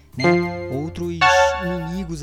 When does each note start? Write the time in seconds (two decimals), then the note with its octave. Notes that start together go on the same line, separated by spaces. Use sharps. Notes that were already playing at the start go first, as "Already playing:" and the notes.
0.20 F3 C7
1.21 C#5 F#5 A5 F6 A6